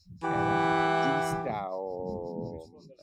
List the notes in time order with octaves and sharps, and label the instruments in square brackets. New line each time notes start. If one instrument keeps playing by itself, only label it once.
[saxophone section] E3 E4 G4 F#5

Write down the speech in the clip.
era giusta o